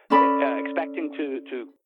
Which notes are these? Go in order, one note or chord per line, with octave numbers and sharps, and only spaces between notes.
C#4 A4 D5 B5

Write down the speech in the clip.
uh, expecting to to